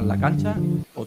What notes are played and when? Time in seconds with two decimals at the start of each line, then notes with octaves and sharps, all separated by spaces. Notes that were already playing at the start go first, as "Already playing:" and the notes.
0.01 G2
0.20 D3 F3
0.38 G2
0.56 D3 F3